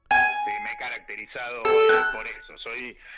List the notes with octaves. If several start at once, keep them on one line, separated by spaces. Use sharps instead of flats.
G#5
A4
F#6